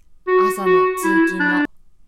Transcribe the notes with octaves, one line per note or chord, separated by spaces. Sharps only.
F#4
F#4
E4
D4